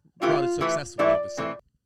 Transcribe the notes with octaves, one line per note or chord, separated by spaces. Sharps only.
E3 A3 E4 F4 G4 B4
E3 A3 E4 G4 B4
E3 A3 E4 G4 B4 D5
A2 E3 A3 C4